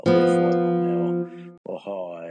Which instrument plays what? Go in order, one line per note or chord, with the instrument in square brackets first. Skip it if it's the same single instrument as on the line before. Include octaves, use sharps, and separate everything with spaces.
[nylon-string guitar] F3 B3